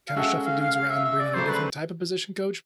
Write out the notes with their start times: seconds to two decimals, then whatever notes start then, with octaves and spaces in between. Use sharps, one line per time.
0.08 F5
0.16 G#3 C#4 F#4 A4 E5
0.46 F5
0.61 F5
0.75 F5
0.90 E5
1.04 E5
1.19 D5
1.34 C#3 F#3 A3 C5
1.49 B4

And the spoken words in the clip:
kind of shuffle dudes around and bring in a different type of position coach.